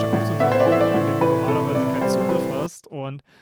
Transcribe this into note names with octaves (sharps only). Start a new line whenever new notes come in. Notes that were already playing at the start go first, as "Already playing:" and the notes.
Already playing: A2 E3 D5
A2
B3 E5
C5
D5
E3
E5
D5
A2
E3 B4
C3 A4
C3 D5
G3 C5
C5
E3 B4